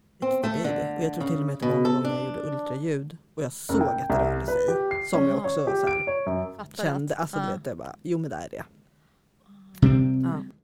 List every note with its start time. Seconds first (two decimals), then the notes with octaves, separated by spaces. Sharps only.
0.22 C4
0.43 A3
0.64 D3
1.20 C#3
1.62 B2
1.85 A4
2.05 D4
3.69 F#1
3.81 G5
4.10 C2
4.48 B4
4.68 G4
4.91 C7
5.14 C#4
5.44 C#5
5.67 G4
5.87 D7
6.07 C#5
6.26 F#2
9.82 C3 G3 C4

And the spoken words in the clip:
It's the baby. Och jag tror till och med att det var någon gång när jag gjorde ultraljud och jag såg att det rörde sig. Som jag Aha. också så här, kände. att, Alltså ja. du vet, jag bara, jo men det är det. Ah. Ja.